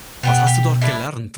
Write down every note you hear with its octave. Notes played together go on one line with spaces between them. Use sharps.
B2 B3 G4 F#5
G4
G3 D4 E4